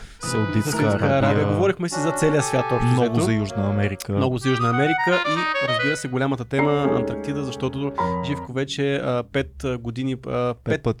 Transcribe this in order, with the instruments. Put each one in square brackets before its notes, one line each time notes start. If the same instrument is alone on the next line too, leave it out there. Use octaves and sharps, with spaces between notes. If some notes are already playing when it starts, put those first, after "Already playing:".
[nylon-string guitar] G#2 E3 [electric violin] B4 [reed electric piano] D#6
[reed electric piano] A3 E4 A4 [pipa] A#4 [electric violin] F#6
[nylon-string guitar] B2 G3 D4 [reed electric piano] D#5 A#5 C6
[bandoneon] C#4 D4 F#4
G4 A4 G#5
A3
F#3 A#3
[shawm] G4
D#6
F#5
F#5
A#5
F4
D5
D#4
C#5
D#5
B4
[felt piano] C#4 A4 D5 A#5 C7
G#3 A3 C#4 D#4 G4 A4
F2 A#4 C#5 A#5 B5